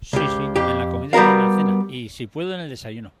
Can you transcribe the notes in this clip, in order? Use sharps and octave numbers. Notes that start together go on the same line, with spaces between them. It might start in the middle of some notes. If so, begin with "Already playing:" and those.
C#2 G4
F2 G4
G3 B3 F#4 A#4 F5